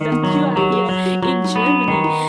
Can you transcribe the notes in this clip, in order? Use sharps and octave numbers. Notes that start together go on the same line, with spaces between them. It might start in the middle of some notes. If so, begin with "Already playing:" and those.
Already playing: D#3
B3
F#3
D4
F#3 G4
G#4
F#3
F#4
F#3 F4
D#4
B3
D4
D#3 C#4
D#4